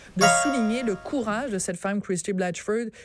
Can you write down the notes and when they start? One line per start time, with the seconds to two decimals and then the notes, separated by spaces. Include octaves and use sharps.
0.21 C#5 D#5 F5 A#5 B5 C#6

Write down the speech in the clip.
de souligner le courage de cette femme, Christy Blatchford,